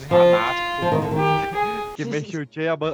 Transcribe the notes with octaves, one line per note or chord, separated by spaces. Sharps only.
F3 F4
F3
D#3
D3
D#3
G4
G#4